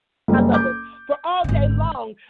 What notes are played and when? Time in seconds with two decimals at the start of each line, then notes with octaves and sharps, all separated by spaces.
0.28 F#1 G3
0.54 D6 G6
1.44 G#1 D3